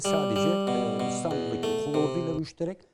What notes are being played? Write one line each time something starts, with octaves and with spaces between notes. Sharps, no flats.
G3
G3
B2
B2
E2
A3
C3